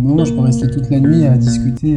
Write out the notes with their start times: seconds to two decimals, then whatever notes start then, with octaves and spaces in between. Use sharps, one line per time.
0.18 A#2 A#3
0.62 A#2
1.04 A#2
1.47 A#2